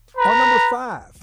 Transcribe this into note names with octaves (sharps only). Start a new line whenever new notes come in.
B4 A#5